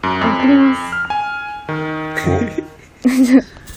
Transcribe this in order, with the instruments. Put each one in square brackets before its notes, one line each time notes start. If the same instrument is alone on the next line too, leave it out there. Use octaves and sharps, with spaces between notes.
[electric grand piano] F#2
F2
F6
G#5
D#3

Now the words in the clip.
と送ります。お。